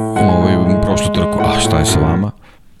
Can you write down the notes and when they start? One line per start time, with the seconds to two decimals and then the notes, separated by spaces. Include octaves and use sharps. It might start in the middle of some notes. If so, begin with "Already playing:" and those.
Already playing: A2
0.16 G#3 F#5
0.29 G#5
0.41 A2
0.65 G#3
0.91 G#3
1.14 G#3
1.39 A2 F#5
1.64 A2
1.88 F#2